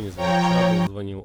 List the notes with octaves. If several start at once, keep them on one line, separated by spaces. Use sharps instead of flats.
F3 C#5 G5 A#5